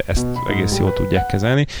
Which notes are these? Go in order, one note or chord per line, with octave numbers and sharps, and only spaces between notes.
B2
B5
G#2
G3
B4
F#5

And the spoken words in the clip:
ezt egész jól tudják kezelni.